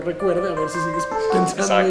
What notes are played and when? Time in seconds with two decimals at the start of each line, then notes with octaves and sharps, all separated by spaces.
0.20 D5
0.38 D5
0.57 C5
0.74 C5
0.94 C5
1.11 A4
1.30 F#4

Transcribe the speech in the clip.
recuerde, a ver si sigues pensando Exacto.